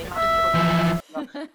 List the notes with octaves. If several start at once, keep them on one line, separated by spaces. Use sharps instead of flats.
E5
E3 F3